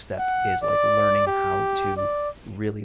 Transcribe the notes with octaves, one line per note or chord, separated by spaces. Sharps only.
F#5
D5
G4
D5